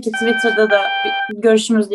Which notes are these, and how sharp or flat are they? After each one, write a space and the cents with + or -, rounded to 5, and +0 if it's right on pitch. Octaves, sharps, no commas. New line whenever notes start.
G5 -20
G5 +5